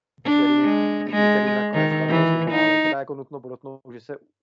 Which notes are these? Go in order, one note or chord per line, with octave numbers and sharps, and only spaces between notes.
D4
G#3
G#3
D#3
E3
D#4